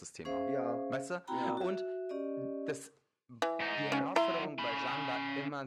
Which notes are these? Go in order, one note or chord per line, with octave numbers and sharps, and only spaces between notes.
C#4 G#4 C5 E5 F5
C4 E4 F#4 G5 A#5 B5
F#4 E5
C#4 G4 D5 D#5
E3
G#2 D#4
C#4
F#3 E4 A#5 C6
C#4 B5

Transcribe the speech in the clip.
das Thema. Ja. Weißt du? Ja. Und das, die Herausforderung bei Jean war immer